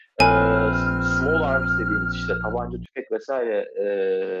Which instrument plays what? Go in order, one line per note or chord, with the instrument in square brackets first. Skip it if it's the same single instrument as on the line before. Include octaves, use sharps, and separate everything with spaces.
[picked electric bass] A#1 [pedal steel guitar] C4 B4 [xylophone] G#5 [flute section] F6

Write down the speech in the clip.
e, small arms dediğimiz işte tabanca, tüfek vesaire e,